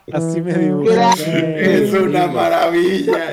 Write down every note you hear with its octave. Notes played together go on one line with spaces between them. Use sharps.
E3
F#3
F#3
E3
G#3